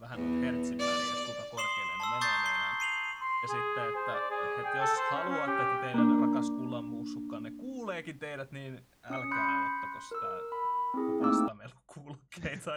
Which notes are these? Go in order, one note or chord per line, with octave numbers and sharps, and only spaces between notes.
E2
D5
C6 D#6 C7 E7 F#7 G7
A5 C6 E6
A#5 C#6 D#6 G6 A6 C7
C7 G7
C7 D#7 F7 F#7
C6
G#4
G#4
C5
D5
G#4
G5
A4
C5
C#4
C#4
G4
A#3 D4
C#4 D#6 C#7
B5 C6 F#6 G6 C#7
A#4 E6
B5
C4 E4 G#4
A3 A#3 C4 D#4 D6 E6